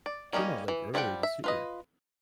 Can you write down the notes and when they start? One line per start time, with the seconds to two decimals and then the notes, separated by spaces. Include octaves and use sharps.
0.06 D5
0.33 G3 A#3 C#4 D#4
0.68 E3
0.94 F3 G3 C#4 F#5 G5
1.23 E5
1.44 F4 B4 D#5